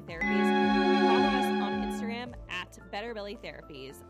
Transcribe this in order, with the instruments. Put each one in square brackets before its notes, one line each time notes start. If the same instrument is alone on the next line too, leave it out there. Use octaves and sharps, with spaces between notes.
[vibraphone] G#3 [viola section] C#4 F#4 G#5